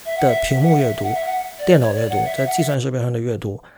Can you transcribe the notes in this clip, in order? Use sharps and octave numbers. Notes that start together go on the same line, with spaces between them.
E5
F#5
E5
E5
F#5
E5
E5
F#5
E5
F#5
D5
C#5
D5
F#5
E5
E5
F#5
E5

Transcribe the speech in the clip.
的屏幕阅读、电脑阅读，在计算设备上的阅读，